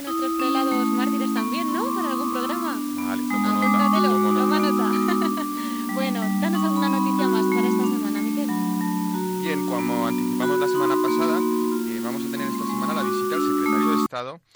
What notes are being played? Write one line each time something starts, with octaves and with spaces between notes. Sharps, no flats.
E4 D#6
C#4 D#6
A3
A3
B3 C#6
C#6
E4 C6
D6
E4 D#6
D6
B3 E6
D4
B3
G#3 D#6
D#6
G#3 D6
D6
C#6
F#4 D6
D#4 D#6
B3 D#6
E6
B3 D#6
D6
D4
A#3
G3
G3
D#4 C#6
B5
C4
B5
F#4
A3
D4
A3
F#3 B5
F#3 A5
F#4 A#5
D4
B3
B3
F#4 B5
D#4 C6
A#3
A#3
F4
C#4
G#3 C6
C#6
G#3
C#6
F#4 D6
D4 E6
A3 D#6
C#6